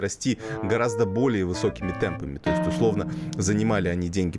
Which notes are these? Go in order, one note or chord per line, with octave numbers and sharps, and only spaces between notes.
A2
A#4
A2 D#4 E4 B4 D5 A5
A#1 D5
C4 C#5 D5 G5
A2
D#2 F3 D#4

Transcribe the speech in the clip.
расти гораздо более высокими темпами. То есть, условно, занимали они деньги